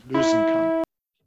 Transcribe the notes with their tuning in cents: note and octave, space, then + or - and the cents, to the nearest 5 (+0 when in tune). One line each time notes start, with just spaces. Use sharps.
E4 -20